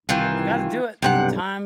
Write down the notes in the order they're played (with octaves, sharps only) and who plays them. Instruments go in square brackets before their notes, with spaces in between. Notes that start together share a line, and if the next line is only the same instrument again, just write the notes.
[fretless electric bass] C2 [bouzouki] D#3 E3 F4
[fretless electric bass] B1 G2 [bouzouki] C3 B4 F#5